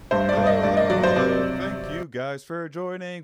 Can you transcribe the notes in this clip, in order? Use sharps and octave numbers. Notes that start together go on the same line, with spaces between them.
G2 C5
D5
G2
D#5
G2 D5
D#5
F#3 D5
C5
C3 D5